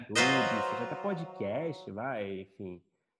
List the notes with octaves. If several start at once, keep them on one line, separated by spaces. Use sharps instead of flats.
F#3 F4 B4 C5 D#5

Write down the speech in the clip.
YouTube, seja até podcast, vai, enfim